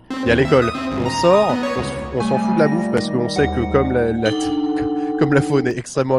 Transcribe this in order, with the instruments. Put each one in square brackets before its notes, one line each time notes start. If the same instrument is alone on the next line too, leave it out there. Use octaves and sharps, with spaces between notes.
[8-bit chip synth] C4
D#2
E5
D#6
C4
G1
A#5
D#6
B3
C#5
C#2
[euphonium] C3 [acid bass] G3 [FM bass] A3 [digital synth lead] G#5
[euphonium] A#2 [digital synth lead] A#6
[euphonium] D#3
[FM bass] D#2 [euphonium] G#2 [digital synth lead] F#5
[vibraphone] D4 D#4 A4 F#5 G5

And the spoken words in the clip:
Il y a l'école, on sort, on s'en fout de la bouffe parce qu'on sait que comme la faune est extrêmement